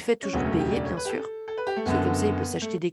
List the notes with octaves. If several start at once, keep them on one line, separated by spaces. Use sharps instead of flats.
C#4
E1 D2 C#3 F#3 B3
A3
G4
D5
C#5
B4
G4
A4
A4
B4
G4
A3
F#1 F#2 D3 B3
A3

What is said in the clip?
fait toujours payer, bien sûr, parce que comme ça, il peut s'acheter des